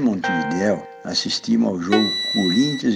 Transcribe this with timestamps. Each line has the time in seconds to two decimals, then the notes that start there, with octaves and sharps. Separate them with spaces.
0.24 A#4 C5 G5
1.92 F#4 B6